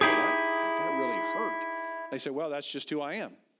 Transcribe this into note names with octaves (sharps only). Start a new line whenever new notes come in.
D#4 E4 G4 G#4